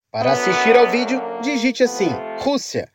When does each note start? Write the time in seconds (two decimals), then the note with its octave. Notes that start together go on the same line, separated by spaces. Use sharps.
0.22 F#2 D3 F#3 B3
1.01 A#3
1.80 C3 F3 A3 B3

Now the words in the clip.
Para assistir ao vídeo, digite assim: Rússia.